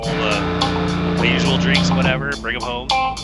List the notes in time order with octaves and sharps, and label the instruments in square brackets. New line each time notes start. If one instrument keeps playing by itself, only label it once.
[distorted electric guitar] F2 D3